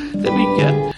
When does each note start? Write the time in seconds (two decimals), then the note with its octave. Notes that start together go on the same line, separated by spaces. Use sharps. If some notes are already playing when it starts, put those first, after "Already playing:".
Already playing: D4
0.14 G3
0.25 G4 B4
0.36 D4
0.58 D3 F4 G#4